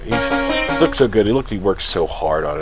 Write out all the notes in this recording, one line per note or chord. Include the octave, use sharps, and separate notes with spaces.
A#3 C#4
A#3 C#4
C4 D#4
A#3 C#4